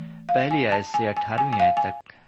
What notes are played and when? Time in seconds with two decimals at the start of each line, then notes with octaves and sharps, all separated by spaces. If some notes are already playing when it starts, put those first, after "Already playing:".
Already playing: E3 A3
0.29 F5
0.51 G#5
0.72 A5
0.94 G#5
1.17 G#5
1.38 G#5
1.53 G#5
1.60 F5
1.77 G#5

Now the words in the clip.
پہلی آیت سے اٹھارہویں آیت تک